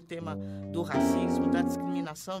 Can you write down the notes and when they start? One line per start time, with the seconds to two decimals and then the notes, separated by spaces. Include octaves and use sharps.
0.20 G2
0.93 F2 B3 C#4 E4 G4 A#4